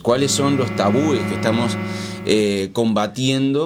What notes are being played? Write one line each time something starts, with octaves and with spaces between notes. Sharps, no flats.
G#2 F3 F#3